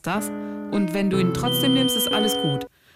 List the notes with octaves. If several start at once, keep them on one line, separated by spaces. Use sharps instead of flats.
G#3 D4
D#4
C3 E3 F#3 A4
B3 G7
C#4 G#4 B4 F#5